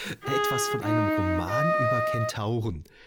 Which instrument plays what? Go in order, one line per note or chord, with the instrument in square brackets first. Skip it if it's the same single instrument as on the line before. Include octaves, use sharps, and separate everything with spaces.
[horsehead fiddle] G#4
D#4
D#5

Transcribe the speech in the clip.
etwas von einem Roman über Kentauren,